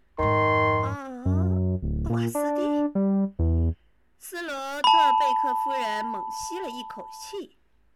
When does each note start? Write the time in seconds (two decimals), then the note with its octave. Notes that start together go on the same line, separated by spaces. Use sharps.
0.19 F2 G#2 D#3 C6
1.25 F#2
1.83 D1
2.10 A#2
2.35 D4
2.95 G3
3.39 E2
4.84 A5 B5